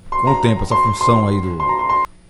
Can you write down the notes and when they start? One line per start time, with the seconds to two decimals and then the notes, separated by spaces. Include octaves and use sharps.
0.12 C6
0.27 A#5
0.71 C6
1.01 C6
1.60 C6
1.69 A#5
1.79 C6
1.89 C6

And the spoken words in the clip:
com o tempo, essa função aí do